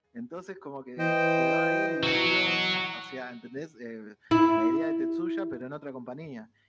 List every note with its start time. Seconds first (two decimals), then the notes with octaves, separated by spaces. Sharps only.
0.99 E3 C5 D#5 G5
2.03 B2 F#3 F#4
4.31 E4